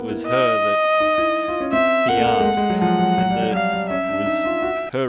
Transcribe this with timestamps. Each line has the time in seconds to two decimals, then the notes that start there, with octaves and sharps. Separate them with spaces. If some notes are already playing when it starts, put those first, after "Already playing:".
Already playing: A#3 B3
0.09 E4
0.27 D#5
1.00 D#4
1.18 E4
1.48 F4
1.60 C#4
1.73 C4 E5
2.09 A#3 F#5
2.17 A3
2.25 A#3
2.40 G#3
2.45 A3
2.57 G#3
2.70 F#3
2.81 F3 F#5
2.99 F#3
3.18 F#3
3.30 G3
3.42 F#3
3.54 G3 F5
3.73 G3
3.90 C#4 E5
4.09 D4
4.26 D#4
4.45 F4
4.63 F#4